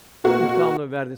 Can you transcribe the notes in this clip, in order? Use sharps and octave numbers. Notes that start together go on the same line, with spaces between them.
B2 A#3 F#4